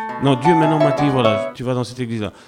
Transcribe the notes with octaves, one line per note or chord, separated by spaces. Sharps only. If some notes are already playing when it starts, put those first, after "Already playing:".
Already playing: A3
B2
D4
D4 F#5 A5
B2 E5 G#5
B2 C#5 E5
E5
G#3 D5 F#5
B3
C#5 E5
B3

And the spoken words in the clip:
Non, Dieu maintenant m'a dit, voilà, tu vas dans cette église-là.